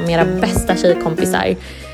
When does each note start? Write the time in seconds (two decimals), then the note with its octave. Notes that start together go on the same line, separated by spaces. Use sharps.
0.21 F#3 F#4
0.45 A#3
0.69 A#3 D#4
0.89 F#4
0.94 A#3 F4
1.18 F#3 F#4